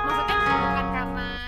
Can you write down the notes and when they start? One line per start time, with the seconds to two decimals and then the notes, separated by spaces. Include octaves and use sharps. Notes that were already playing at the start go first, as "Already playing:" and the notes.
Already playing: A#2 G#3 F#4 G#4
0.09 A#4
0.28 G#4
0.46 A#2 F#3 C#4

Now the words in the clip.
Maksudnya bukan karena